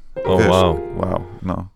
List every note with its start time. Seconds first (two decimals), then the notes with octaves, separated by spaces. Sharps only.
0.16 C5
0.25 G4 A#4
0.41 G4 A#4
0.59 F4 G#4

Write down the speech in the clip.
O, Wiesz, wow. Wow, no.